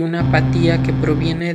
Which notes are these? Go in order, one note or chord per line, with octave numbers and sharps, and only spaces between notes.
D1 C3 C4